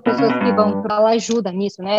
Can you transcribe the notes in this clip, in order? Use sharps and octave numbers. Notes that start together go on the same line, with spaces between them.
B2
C#3
B2
G2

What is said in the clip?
pessoas que vão para ela ajuda nisso, né?